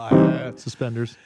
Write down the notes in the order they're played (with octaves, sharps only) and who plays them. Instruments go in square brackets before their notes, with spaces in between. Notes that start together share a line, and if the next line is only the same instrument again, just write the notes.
[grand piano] E3 G3 C4 D#4